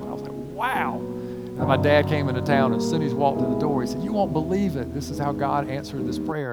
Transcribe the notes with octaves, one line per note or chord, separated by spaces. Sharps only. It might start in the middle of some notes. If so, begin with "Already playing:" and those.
Already playing: C#2 B2 G#3
A#2 F#3 B3
G1 F#2 D3
A#2 G3 A#3
C2 B2 G#3 B3 E4
E1 E2 C3 E3
G#2 D#3 G#3 B3
D#2 D#3 G3 B3